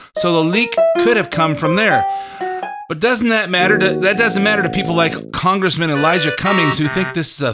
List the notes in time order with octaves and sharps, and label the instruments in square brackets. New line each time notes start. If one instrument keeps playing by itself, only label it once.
[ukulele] D#5
A#4
E5
F4
D4
C5
G4
F#4
G#5
[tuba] D#2 [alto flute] F#4
[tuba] A1 [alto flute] F#5
[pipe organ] B4 D5
F#4 G4 D#5 A#5 E6
C3 A#6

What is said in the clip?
So the leak could have come from there. But doesn't that matter? To, that doesn't matter to people like Congressman Elijah Cummings, who think this is a